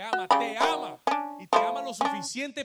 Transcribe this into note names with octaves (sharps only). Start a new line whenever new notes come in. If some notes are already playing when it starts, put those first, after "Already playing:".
F#4
C#3 G3 B5
D#3 F#3 E4
C#4 D4
F3 A3 E4
C#4 D4